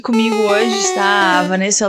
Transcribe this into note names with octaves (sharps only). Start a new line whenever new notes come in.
A4
G#4
G4
F#4
G4
F#4
E4
D4